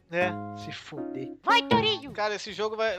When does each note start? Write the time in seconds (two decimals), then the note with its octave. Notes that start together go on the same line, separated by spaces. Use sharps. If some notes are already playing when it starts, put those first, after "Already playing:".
0.21 G#2 F5 C6
0.97 C#4 D#4 F4
1.49 C#4 C#5
1.72 A2 G5 A5 C#6